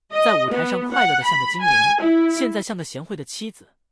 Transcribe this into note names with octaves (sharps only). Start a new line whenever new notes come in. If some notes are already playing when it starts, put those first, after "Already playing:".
D#5
B3
F#5
B5
G#5
E4